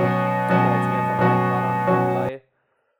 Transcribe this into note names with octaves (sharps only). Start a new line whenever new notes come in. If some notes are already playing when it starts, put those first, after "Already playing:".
Already playing: B2 F#3 C#4 F#4
B2 F#3 C#4 F#4
B2 F#3 C#4 F#4
B2 F#3 C#4 F#4